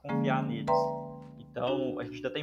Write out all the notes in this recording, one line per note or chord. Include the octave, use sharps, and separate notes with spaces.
D3 F3 G#3 A#3 C#4 G#4
B4 D5 E5 G5 A#5 C6
D4 F#4